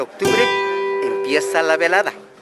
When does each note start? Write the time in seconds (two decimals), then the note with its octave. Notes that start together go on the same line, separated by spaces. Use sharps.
0.25 G4 B4